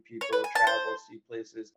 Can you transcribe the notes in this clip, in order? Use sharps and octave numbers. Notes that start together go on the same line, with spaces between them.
C#5
B4
G#5
A5
C5